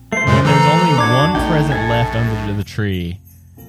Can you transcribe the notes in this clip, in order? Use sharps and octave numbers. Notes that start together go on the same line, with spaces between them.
A3 C5 C7
F#2 A#2 G#3
E3 A4 A#5
D4 F#4 D6 G#6
A#1 A3 D#4 G5
A4 G#5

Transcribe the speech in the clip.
when there's only one present left under the tree,